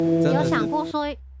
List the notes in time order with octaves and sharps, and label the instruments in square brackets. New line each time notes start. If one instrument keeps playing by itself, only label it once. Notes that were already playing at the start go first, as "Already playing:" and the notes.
Already playing: [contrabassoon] E3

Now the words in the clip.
有想过说